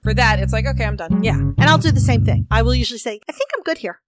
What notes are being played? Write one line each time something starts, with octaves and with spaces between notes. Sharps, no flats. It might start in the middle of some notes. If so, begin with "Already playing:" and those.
C2
F#3 G#3
G1 C#3 C#4
A#2 D#3 E3 G3
D2 G2 B2
C2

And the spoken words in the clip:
For that, it's like, okay, I'm done. Yeah. And I'll do the same thing. I will usually say, I think I'm good here.